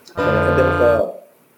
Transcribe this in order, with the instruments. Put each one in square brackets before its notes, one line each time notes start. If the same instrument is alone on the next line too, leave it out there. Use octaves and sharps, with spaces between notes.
[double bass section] F2 D3 [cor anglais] F3 [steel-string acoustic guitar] D4 B4 D#5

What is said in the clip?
Con la gente más cagada.